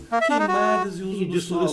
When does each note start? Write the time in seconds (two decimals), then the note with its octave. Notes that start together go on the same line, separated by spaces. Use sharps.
0.12 A#3
0.21 E5
0.30 D4
0.39 D#4
0.48 F#4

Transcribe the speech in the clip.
CO2, queimadas e uso e do solo.